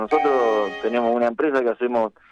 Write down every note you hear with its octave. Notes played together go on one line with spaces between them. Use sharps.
C#4 G#4 D#5 F#5 G5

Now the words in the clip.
Nosotros tenemos una empresa que hacemos